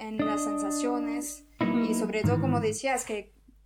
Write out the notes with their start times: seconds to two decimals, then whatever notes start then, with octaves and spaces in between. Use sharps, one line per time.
0.19 D4 D#5
1.61 F#3 A#3 B3 D#4 E4
2.24 G#2 D#3 E3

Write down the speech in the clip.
en las sensaciones Mm. y sobre todo como decías que